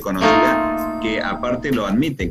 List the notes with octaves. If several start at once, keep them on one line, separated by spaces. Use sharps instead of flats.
A3 A#3 D#4 F4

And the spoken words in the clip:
conocida, que aparte lo admiten